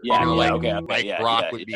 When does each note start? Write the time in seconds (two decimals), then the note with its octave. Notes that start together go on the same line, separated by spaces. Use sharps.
0.10 B5
0.19 E2 C#6
0.49 E3